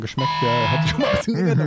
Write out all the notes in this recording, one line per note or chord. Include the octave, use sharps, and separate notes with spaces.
D#3 B5
C5 D5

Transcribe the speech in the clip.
geschmeckt, der hat schon mal ein bisschen länger Mhm.